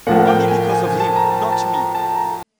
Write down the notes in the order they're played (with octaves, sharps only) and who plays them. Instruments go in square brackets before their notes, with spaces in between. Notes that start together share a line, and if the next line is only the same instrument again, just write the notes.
[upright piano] A2 F3 A#3 [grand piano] F#5
[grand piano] G5
G#5
G#5
G#5
A5
A#5
A5
A5
A#5
A5
A#5